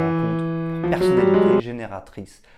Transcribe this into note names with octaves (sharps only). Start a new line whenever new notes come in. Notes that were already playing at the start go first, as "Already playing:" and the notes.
Already playing: E3
F3
F#3
G3
G#3